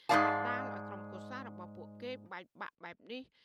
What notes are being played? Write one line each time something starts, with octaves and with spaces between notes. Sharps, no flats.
G#2 G#3 A3 D5 F5 A5